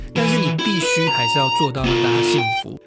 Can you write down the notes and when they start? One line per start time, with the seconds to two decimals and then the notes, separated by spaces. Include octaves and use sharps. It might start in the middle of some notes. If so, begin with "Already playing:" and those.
0.16 E3
0.59 E4
0.82 B4
1.07 A#5
1.84 B3 F4
2.38 G5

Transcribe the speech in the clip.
但是你必须还是要做到让大家幸福。